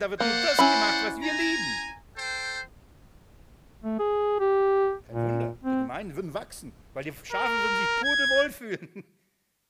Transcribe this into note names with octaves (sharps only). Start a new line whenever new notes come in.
A#3 C5 D5 F#5
C#4 E4 B5
G#5 A#5
A4 C5 G5
A3
G#4
G4
A#2
C4
A#4
G#6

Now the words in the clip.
da wird nur das gemacht, was wir lieben. Kein Wunder, die Gemeinden würden wachsen, weil die Schafe würden sich pudelwohl fühlen.